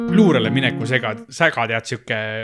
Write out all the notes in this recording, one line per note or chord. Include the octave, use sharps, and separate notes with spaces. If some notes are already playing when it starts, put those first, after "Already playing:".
Already playing: A#3
F3
C#3
A#3